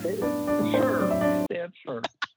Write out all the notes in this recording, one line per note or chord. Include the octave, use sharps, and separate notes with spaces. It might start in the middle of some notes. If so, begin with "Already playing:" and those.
Already playing: A2 F#3 D4
B3 D4 D5
D4 D5
A2
C4 C5
F#3 D5
E5
D4 D5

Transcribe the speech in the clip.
Fur. They fur.